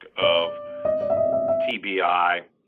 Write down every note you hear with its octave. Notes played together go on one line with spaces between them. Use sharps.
D5
D#5
D5
E5
D#5
E5
E5